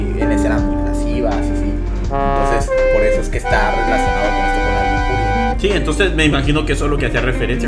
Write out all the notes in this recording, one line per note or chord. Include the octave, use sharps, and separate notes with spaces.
D4 D5
C#3
C5
B4 F#5 G5